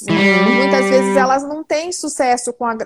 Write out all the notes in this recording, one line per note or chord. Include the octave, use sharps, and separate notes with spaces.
E3
G3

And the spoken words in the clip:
Uhum. Muitas vezes elas não têm sucesso com a.